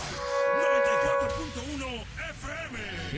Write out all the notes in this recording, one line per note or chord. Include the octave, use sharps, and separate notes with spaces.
C#4 B4 C#5